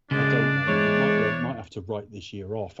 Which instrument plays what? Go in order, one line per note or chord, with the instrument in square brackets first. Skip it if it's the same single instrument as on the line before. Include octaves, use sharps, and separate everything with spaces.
[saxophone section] F#2 G#3 [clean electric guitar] C#3 [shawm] D4
[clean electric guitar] E2 [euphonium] G#3 [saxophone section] E4 C5 C#5